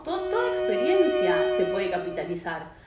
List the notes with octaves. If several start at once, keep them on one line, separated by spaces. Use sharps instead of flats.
F#4 D#5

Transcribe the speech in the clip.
toda experiencia se puede capitalizar.